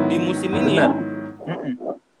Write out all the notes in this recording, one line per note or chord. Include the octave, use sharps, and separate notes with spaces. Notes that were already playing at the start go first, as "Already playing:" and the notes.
Already playing: G#2 D#3 F#3 B3 E4
G#2 D#3 F#3 B3 E4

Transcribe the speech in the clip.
di musim ini. Benar. ya. Mm-mm.